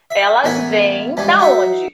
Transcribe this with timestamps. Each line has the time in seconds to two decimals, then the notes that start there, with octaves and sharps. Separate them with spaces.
0.11 E5
0.44 A1 E3 B3 A#4 B4 G#5
1.17 G2 E3 G3 G#3
1.39 D#4 F#4 E5